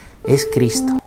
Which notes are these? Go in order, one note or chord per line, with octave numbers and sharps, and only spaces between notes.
A4
C4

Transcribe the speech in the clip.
es Cristo.